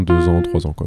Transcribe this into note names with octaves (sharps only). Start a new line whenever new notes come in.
F4